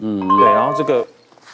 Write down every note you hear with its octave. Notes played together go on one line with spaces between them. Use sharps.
A#5
C6
G#4
E5
D#5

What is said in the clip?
嗯，对，然后这个